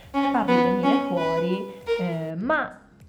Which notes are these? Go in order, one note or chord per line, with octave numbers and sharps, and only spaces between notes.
C#4
B3
C#4
B4
A#4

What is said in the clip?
farli venire fuori, eh, ma